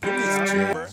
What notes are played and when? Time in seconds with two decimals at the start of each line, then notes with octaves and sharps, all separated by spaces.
0.04 G3